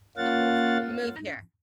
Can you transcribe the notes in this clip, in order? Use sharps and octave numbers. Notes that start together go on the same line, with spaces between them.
A#3 C#4 F4 F5 F#5 A6